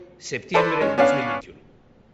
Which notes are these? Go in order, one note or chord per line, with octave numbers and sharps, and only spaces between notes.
E4 A4 B4 C5 D5
G2 G#3 C#4
B3 C#4 D4 C#5 F5